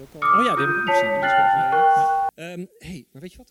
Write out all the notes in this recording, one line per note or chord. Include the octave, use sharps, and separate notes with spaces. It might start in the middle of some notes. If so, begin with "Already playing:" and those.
D6 D#6 F6 C#7
F4 D#6 G6 D#7
C#5 A5 B6 C#7 F7
G5 F6 F#6 A6 C7 F#7
A#4 G5 C#6 F#6